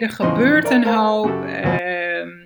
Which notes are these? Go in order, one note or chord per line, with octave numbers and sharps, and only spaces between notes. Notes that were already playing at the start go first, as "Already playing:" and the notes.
E2 A2 C#3 F3 D#5 C6
A#4 D5 E5 A#5
A#4 C5 F5 A5 A#5
F#2 C#3 F#4 G4 A4
A1 D#2 B2 F3 G#3 C4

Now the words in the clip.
Er gebeurt een hoop. Ehm,